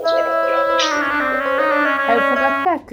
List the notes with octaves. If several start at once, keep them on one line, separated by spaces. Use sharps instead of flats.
E4 E5
D#5
C#5
C5
C#5
C5
D#4 D5
D4
C#4
D4
C4 D5
C#5
C#4
C5
D#4 C#5
D4 D5
C#4 D#5
C#4
C#4
C#4 E5